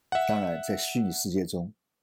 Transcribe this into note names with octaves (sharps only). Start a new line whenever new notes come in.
E5 F#5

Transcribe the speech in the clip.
当然在虚拟世界中